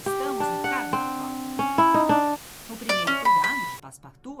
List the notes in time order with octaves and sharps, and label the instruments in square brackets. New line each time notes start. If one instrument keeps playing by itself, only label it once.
[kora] G4
D4
F#5
C4
C#4
E4
D#4
D4
[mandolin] D5
C#4
B5
B5